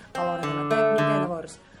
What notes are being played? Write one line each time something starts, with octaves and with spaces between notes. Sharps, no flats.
C4
D3
A3
D3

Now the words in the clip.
a l'hora de la tècnica, i llavors